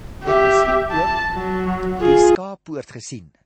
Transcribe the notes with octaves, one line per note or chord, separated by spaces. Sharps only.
G4 E5
A5
F#3
F4 G#4